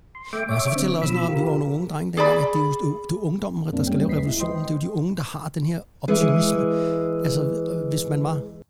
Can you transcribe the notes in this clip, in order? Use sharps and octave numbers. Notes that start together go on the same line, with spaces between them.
C6
A3 E5 G5 D6
C#5 E5 D6
D3 C4
B2 F3 B5 E6
F4 G4 A#4
G#4 D5 B5
F#2 A#2 F#3 A#3 C4 D4
G3 G#3 A#3 C#4 G5
G#1 D#2 B4 D#5 B6 C7
G#3 E4
B4 C5 D#5 G5 C6
E3 G#3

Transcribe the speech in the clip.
Ja. Og så fortæller det også noget om, vi var jo nogle unge drenge dengang, at det er jo, det er jo det er ungdommen, der skal lave revolutionen. Det er jo de unge, der har den her optimisme. Altså, hvis man var